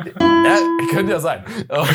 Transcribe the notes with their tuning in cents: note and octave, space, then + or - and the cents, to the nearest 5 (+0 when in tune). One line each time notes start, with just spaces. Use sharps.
E4 +25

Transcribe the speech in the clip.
ja, könnte ja sein.